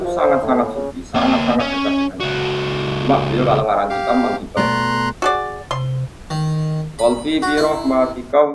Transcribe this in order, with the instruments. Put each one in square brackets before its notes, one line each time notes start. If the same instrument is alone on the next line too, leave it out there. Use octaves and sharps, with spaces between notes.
[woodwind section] F3
C5
A2
C#3
[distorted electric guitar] A#3 C#5
C#4
C#2 F#4
[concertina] G4 F5
[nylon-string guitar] B2 A3 D5 [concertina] A#5 C6 F#6
[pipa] F#4 G#4 D5
[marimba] C3 [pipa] C6
[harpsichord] D#3
B5
F#4
E4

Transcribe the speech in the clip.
itu sangat-sangat sufi sangat-sangat dekat dengan Allah. Cuma beliau kalau ngarang kitab memang di Qalbi bi rahmatika